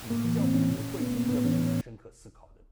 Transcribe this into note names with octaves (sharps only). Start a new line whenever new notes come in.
A2 A#3
E3
A2 C4
E3 C#4
A#2
A#2 B3
A#3
A2 B3
E3 C#4
A2 C#4